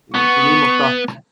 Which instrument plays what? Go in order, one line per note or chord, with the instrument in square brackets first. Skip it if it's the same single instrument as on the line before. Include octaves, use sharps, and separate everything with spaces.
[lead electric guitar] B3 [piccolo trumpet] C#6